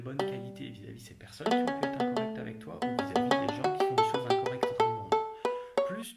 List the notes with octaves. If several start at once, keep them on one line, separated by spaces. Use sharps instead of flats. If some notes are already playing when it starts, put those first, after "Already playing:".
G3
A3
B3
C#4
C#4
B3
A3
B3
C#4
B3
C#4
D4
F#4
G4
A4
B4
G4
B4
B4
A4
A4
B4
C#5